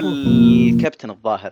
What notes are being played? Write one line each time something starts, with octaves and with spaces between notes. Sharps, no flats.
F1 A#1 A#2 A#3